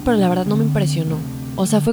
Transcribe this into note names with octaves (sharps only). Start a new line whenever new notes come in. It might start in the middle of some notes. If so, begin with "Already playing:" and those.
Already playing: C2 B2 D4
D2 D3 C4
D2 C3 A3
D3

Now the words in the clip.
pero la verdad no me impresionó. O sea, fue